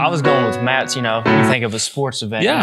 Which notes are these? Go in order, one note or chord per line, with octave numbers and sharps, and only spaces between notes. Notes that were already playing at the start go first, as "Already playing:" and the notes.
Already playing: C#3
B3 F#4 C#5
A2 F#3 A3